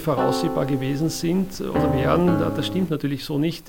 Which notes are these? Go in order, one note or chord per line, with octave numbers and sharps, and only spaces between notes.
C4 F#4 A4
D#2 D3 C4
G#2 C#4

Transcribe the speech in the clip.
voraussehbar gewesen sind oder wären. Das stimmt natürlich so nicht.